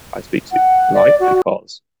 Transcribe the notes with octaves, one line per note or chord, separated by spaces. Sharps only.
F#5
D5
F#4